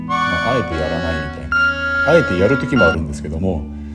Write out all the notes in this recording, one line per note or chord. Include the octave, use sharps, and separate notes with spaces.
D5 F#5 C#6
C#4 F#4
C#4 F6
F#4 F6